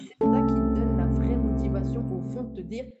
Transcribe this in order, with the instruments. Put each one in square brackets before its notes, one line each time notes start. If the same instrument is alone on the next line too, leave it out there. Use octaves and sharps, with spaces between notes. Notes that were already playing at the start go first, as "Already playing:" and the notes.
[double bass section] C2 C3 [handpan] A3 C#4 A4